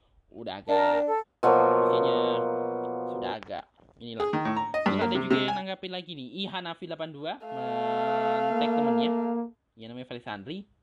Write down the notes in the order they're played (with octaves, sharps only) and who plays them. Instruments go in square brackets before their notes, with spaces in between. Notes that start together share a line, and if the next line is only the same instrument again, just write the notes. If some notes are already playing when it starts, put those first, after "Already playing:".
[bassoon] D4 [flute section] A#4 A5
[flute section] A4
[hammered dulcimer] B2 F3 F#3 A#3
[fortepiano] G#4
D#3
A2
A#5
D#5
G2
A#3
C3
C3
G#5
[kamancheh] A3 F5
[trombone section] A#3